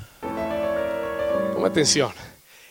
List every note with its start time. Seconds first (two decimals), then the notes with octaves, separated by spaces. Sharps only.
0.23 F2 E3 A3 C#4 A4
0.37 E5
0.50 D5
0.63 C#5
0.76 A#4
1.03 C#5
1.19 D5
1.30 A2 G3 C#4 C#5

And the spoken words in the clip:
Ponme atención.